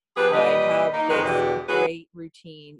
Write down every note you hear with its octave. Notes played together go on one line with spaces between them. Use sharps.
F3 G4 G#4 B4
A#2 G3 B4 D#5
A#3 D#4
F2 D#3 G#3 B4
E2 B2 D3 E3 G4
F#3 E4 F#4 G#4 B4